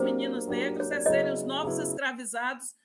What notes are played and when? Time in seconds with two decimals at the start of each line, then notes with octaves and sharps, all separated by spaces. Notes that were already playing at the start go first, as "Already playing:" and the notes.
Already playing: F#3 A#3 D4 G4 C5
0.47 F#3 A#3 D4 G4
0.80 C#5
0.93 D5
1.05 C#3 F#3 B3 E4 C#5 D#5
1.63 C#3 F#3 B3 E4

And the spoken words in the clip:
meninos negros é serem os novos escravizados